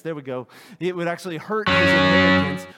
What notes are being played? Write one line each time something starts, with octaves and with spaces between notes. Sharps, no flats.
F#3 C#4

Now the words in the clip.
There we go. It would actually hurt his inheritance.